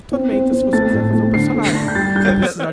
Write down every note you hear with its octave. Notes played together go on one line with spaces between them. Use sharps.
C4
C4
C4
A3 A6
A2
A3
D3 C7
A3
D4
G6
G3 A6
G3 G6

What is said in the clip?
Tormenta, se você quiser fazer o personagem. Vai precisar